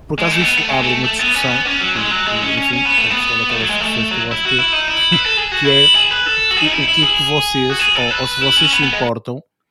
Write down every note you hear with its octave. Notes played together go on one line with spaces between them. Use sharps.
G#3
A3
B3
A3
G#3
A3
A3
B3
C#4
B3
C#4
F#3
G#3
F#3
G#3
C#4
C#4
C#4
B3
A3
B3
A3
F#3
G#3
A3
F#3
E4
F#4
E4
D#4
E4
B4
A4
G#4
F#4
E4
G#4
B4
A4
F#4
G#4
D#4
E4
E4
G#4
F#4
G#4
A4
B4
E4
C#4
B3
B3
G#3